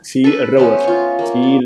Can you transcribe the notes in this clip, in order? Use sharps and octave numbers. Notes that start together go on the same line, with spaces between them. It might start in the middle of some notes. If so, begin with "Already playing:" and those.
A4 B4
A3 B3 C#4 C5
F4 C#5
A#3
D5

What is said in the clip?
في ال rower في ال